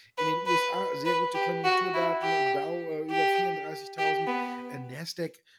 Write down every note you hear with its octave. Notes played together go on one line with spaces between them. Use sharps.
B4
B4
B4
G4
F#4
E4
G4
G4
G4
B3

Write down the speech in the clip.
In den USA sehr gute Konjunkturdaten, Dow äh, über 34.000, äh, Nasdaq